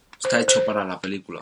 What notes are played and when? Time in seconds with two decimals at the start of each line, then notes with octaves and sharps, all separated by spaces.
0.25 C5
0.48 C5